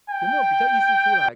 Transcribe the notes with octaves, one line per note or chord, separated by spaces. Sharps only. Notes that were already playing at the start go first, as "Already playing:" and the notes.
G5